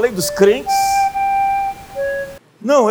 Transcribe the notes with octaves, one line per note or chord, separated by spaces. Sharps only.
D5
G5
G5
C#5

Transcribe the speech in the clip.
lei dos crentes? Não,